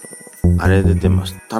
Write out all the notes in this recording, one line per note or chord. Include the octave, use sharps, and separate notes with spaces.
F2
F#2
F2
F#2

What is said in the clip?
あれ出てました。